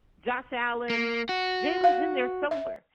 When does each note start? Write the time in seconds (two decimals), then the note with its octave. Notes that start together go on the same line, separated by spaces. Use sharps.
0.90 A#3
1.29 F#4
1.84 F5
2.51 E5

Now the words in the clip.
Josh Allen. Jalen's in there somewhere.